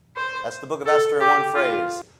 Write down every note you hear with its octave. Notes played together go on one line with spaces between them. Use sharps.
C5
A4
G4
F4